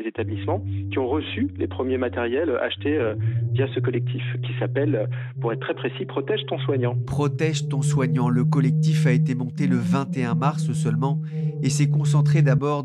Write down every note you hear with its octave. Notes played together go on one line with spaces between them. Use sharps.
G2
G2
F#2
G2
A2
A#2
A#2
B2
B2
C3
A#2
B2
C3
C#3
D3
D3
D#3
F#3
F3
F#3
E3
E3
D#3
D#3
D3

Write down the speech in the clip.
établissements qui ont reçu les premiers matériels achetés euh, via ce collectif qui s'appelle, euh, pour être très précis, Protège ton soignant. Protège ton soignant. Le collectif a été monté le 21 mars seulement et s'est concentré d'abord